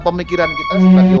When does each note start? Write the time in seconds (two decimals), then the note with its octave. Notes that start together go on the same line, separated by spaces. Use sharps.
0.23 C#6
0.70 F#3